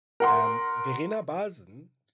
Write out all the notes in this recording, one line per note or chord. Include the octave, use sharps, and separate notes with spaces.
A#4 F#5 C6